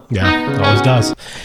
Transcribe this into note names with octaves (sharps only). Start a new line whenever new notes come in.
B3 D#4
C#3
C#4
F#4
D#4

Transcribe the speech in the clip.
Yeah, always does.